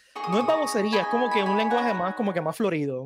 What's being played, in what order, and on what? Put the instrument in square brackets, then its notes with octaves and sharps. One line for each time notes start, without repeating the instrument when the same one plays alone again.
[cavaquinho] D#4 G#4 D#5 C#6
D#6
C#6
D#6
A#5 C#6
D#4 G#4 D#5 G#5 B5
B5
C#6
G#5 B5
D#4 F#4 C#5 F#5 A#5